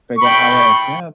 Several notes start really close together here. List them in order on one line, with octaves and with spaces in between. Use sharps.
C#6 B5 G5